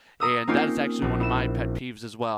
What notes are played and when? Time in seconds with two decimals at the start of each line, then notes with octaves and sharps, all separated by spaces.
0.20 A#5 D#6 E6
0.47 A#3 C4 C#4 D#4 F4 G4
1.02 A#1
1.20 E4 E7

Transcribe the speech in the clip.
and that is actually one of my pet peeves as well.